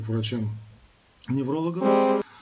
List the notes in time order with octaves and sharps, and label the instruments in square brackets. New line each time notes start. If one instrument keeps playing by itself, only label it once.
[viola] G3 G#3 [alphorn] C4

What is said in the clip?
к врачам неврологам.